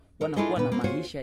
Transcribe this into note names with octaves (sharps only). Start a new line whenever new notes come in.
A4 A#4
D4 E4 F4 G#4 A4 D#5
A#2 B3 B4
A#3 C4
F4 F#4 G#4 C5 C#5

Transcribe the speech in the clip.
wanakuwa na maisha